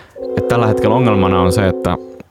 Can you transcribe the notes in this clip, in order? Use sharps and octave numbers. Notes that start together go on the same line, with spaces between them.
C4 F#4 A4 B4 C5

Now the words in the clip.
että tällä hetkellä ongelmana on se, että